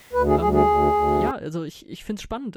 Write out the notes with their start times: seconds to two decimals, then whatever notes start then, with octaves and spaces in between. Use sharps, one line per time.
0.13 D2 B4
0.26 G#4
0.39 D2 G#4
0.53 G#4
0.66 D2
0.92 D2